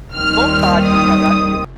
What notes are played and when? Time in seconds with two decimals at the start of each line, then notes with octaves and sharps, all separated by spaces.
0.14 D#2 D#3 G3 C4 F6
0.84 D#6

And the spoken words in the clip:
vontade de jogar aquilo.